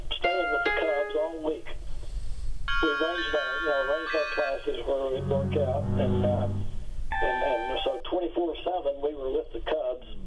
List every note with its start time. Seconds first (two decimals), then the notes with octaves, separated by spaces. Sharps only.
0.24 F5
0.66 G#4
2.68 C#6 F6 G6 G#6 C#7 F#7
3.15 G6 A6
4.07 D6 G6 G#6 B6 D#7
5.09 F#2 C#3 F#3 G3
5.78 G1 C2 G2 B2 D#3 G#3
7.12 G5 A5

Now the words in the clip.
staying with the Cubs all week. We arranged our, you know, arranged our classes where we'd work out, and uh, and and so 24/7 we were with the Cubs.